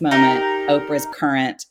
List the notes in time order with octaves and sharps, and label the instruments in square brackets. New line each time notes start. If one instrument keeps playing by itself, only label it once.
[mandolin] D#4 G4 A#4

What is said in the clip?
moment Oprah's current